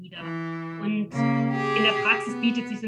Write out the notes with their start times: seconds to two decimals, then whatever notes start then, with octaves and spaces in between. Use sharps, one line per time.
0.18 E3
1.12 C#3 A#3
1.51 G4 G#4
2.26 B3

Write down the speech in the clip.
wieder. Und in der Praxis bietet sich so